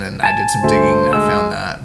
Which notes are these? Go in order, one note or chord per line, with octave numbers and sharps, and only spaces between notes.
G#5 A5
D2 A3 C5
G#3 E6